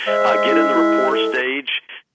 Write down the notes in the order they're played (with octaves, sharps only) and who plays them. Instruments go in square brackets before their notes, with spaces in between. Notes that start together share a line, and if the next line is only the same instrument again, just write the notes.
[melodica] G#3 E5 [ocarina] C5
[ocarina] E4
E4
A4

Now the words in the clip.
uh, get in the rapport stage